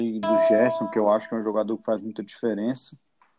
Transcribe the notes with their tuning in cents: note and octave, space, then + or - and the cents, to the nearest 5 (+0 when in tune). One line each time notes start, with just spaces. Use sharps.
E4 -5